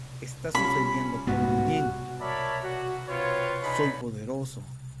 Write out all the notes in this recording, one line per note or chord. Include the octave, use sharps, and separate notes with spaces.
G3 C#4 F4 B5
C2 G#2 B3 F#4
A#4 C#5 D5 E5 A5 B5
F#4
C4 F4 B4 C#5
D4 D#4 G#4 B5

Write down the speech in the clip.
está sucediendo por mi bien soy poderoso,